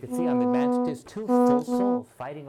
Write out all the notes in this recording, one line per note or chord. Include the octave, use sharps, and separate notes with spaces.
B3
B3
B3